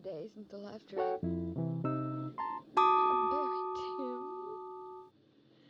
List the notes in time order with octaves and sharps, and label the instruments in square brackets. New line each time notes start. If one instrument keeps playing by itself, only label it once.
[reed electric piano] F#4 A4 C#5 F#5 G5
F2 E4
C3 E3
C3 D#4 E6
A5 A#5 C6
[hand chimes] F#4 A5 D6 D#6